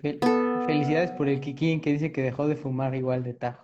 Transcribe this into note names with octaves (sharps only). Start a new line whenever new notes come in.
B3 A4